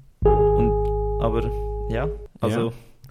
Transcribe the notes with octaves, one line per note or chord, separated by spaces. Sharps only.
G#1 G#4